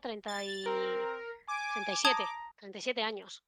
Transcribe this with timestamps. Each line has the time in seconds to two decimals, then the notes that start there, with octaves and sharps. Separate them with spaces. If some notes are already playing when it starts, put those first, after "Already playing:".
0.28 A6
0.66 C4 A#4
1.48 G#5 D6
2.05 A5 A#5 D#6 G#6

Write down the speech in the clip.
30 y 37, 37 años.